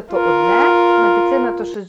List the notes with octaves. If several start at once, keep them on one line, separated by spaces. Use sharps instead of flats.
F4 A#4